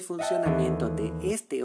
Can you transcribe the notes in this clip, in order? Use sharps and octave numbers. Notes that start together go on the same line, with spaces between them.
D#5 E5 F#5 G5 A5
D#2 E3 B3 A4 D7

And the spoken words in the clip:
funcionamiento de este